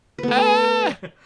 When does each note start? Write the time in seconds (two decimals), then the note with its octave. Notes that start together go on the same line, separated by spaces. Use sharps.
0.19 B4
0.23 B3
0.28 A3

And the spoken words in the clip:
Uh,